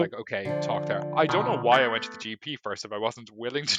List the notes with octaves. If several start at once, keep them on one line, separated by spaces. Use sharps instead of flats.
D3 F3
B2 D#3
A3 B3